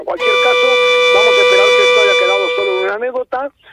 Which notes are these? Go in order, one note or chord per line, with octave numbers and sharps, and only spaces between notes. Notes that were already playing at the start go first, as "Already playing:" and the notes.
B4 D6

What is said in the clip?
En cualquier caso, vamos a esperar que esto haya quedado solo en una anécdota.